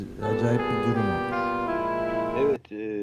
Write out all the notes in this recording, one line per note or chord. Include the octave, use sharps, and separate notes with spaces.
A#2 G3 B3 A4
G#4
G4
F4
A#2 F3 G#3 E4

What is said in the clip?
acayip bir durum olmuş. Evet e,